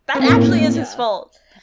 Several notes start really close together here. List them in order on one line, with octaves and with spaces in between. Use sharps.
C#4 C4 A#3 A2